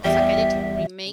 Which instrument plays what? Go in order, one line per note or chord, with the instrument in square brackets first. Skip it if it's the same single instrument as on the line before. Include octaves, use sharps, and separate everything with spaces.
[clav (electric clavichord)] E2 G3 G5 [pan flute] E5